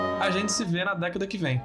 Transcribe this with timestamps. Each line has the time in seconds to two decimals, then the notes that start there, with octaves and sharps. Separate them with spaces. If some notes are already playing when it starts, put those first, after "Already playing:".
Already playing: F#2 D#5
0.10 G3
0.33 F#2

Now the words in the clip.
A gente se vê na década que vem.